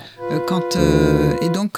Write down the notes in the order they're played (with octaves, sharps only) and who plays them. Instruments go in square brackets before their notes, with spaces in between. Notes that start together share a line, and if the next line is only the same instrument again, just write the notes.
[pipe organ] F4 B4
[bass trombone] D2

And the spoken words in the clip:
euh, quand. et donc,